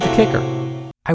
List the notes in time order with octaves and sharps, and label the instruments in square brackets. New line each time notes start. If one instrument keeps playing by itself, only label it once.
[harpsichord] A2 C3 A3 A#3 F#4